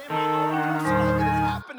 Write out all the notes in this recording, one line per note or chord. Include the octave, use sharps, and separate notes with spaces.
D#3 A4
D4 F#5 G5
E2 A#2 G3 C5
G#5